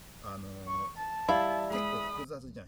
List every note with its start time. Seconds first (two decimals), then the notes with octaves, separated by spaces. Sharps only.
0.67 C#6
0.97 A5
1.29 G3 E4 D5 F5
1.70 G#3 B5 D#6